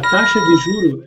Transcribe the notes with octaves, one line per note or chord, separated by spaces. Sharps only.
B5 F6 A#6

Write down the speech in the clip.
taxa de juro